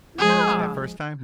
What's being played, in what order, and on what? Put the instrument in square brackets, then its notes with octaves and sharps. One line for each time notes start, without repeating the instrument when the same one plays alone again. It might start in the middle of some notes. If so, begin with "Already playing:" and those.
[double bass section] F3 G#3 [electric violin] G#4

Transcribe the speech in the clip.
Nah, That first time?